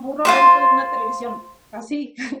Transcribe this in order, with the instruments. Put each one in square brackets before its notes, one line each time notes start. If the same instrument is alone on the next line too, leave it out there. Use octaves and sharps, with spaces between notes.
[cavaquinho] F4 F#4 C5